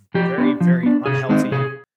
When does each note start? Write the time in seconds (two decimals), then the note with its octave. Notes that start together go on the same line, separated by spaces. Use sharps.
0.14 F3 G4
0.38 B3 D4
0.61 F3
0.83 B3 D4
1.06 C3 G#4
1.29 D#3 G#3 C4 D#4
1.51 C3 G#4